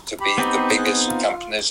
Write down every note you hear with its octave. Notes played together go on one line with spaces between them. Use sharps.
G4 B5
B3 C4 D#4
G#4 F#6
F4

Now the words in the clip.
to be the biggest companies